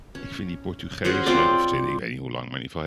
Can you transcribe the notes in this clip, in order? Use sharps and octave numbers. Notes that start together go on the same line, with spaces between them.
C#4
C#4 F#4 G#4 C5
C4 F4 C5 D5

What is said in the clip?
Ik vind die Portugezen, of twintig, ik weet niet hoe lang, maar in ieder geval